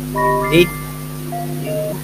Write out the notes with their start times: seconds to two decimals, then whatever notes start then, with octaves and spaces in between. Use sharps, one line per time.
0.14 G4 D#5 B5 C#6 A#6
0.41 D6 F6 A6 C7
1.32 F5
1.65 A4 D#5 F7